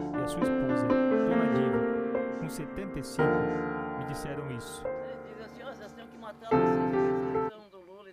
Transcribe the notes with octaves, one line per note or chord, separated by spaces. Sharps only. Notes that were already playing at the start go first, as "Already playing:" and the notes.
Already playing: D2 D3 F3
D4
C4
D4
C4
A3
A#3
G4
A#4
A#4
C5
D#2 D3 F3 A#4
C5
D2 C3 F3 A4
G4
A4